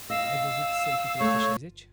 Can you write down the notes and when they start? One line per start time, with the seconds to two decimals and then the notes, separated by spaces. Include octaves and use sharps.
0.10 D#5 F5 E6
1.21 A3 C#5